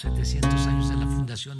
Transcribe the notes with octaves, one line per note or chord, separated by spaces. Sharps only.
B1
C#3